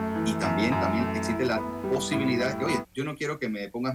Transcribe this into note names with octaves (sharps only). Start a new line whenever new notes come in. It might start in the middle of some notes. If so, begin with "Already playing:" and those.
Already playing: F#2 A3
E3
F#2
F#2
A3
E4
B3
G3
A2
E4
B3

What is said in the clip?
y también, también existe la posibilidad de que, oye, yo no quiero que me pongas